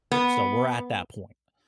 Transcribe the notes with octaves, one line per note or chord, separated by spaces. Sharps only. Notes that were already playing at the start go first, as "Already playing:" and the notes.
B3